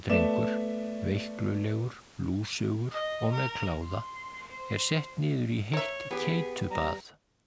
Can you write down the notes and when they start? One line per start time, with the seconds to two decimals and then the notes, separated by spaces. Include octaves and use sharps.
0.09 A3 B3 D5 E7
2.91 D#5
3.32 A#4
3.83 C6
4.49 C5
5.73 A#4 C#5 E5
6.11 B3 G4 G#4
6.70 G3 A#5